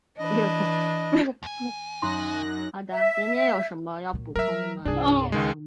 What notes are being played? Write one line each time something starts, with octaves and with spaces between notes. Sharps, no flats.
E3 D4 B4 D#5
D#2 G#5
F#2 D#4 A#5 C6 F#6 A#6
E5
A#2 F#3
F#3 A#4 E5
C2 G2 D4 G#4
C#2 D#3 G#3